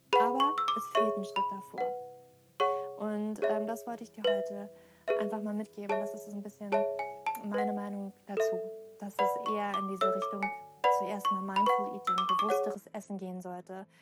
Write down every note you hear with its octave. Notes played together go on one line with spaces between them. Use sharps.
G#4 B4 F#5 B5
C#6
E6
D6
G#4 C#5 E5 C#6
B5
B4 F#5
G#4 C#5 F#5 C#6
G#4 C#5 E5
B4 E5
G#4 B4 E5
G#4 C#5 E5 A5
G#4 C#5 E5 A5
G#5
A5
B4 F#5
A4 E5
B4 D5 F#5 B5
C#6
D6
A4 C#5 E5 E6
D6
G#5
B4 D5 F#5 B5
C#6
B5
B4 F#5 C#6
E6
D6
C#6
D6
G#4 C#5 F#5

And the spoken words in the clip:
aber es fehlt ein Schritt davor. Und ähm, das wollte ich dir heute einfach mal mitgeben. Und das ist so ein bisschen meine Meinung dazu, dass es eher in diese Richtung zuerst mal Mindful Eating, bewussteres Essen gehen sollte,